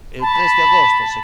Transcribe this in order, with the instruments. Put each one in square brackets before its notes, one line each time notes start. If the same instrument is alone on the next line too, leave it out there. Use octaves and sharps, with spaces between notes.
[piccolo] A5 [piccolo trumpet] B5